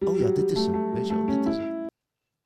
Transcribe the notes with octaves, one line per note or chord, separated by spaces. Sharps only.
G3
F#3
G3
A3
A3
G3
A3
C#4
E4